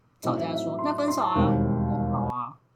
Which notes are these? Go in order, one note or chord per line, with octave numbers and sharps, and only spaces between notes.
A2 F#3 C4 D#4 D#5
E5
E5
E5
C6
C6
A5
E1 D#2 D#3 G3 C4 G5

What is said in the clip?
吵架说那分手啊，哦好啊，